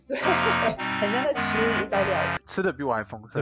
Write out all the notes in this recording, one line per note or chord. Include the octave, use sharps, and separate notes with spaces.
F2 C3 F3 A#3 D#4
B2 G3 C4 D#4
F#2 D#3 G#3 B3
F#2 C#3 F3